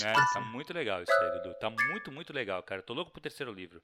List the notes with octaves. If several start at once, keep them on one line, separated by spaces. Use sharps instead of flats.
A5 B5 D6 F6 F#6 A6
C5 C#5 E5 D#6 E6 F#6
D6 G#6 A6 C7 C#7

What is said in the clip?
Né? perfeito. Tá muito legal isso aí, Dudu. Tá muito, muito legal, cara. Tô louco pro terceiro livro.